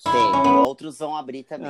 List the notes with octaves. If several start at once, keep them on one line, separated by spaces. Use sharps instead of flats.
E4
E4
C#4
B3